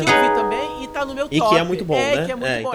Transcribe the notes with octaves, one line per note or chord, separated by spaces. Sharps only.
D#4 G#4 B4 F#5